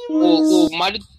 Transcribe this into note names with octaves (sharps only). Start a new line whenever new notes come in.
D#4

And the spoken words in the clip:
mas... O, o Mario